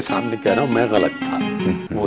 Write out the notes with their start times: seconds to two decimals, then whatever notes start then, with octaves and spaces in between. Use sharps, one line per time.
0.09 C#4
0.47 A#3
0.72 C#4
0.97 C#4
1.22 C4
1.41 G#3
1.60 F#3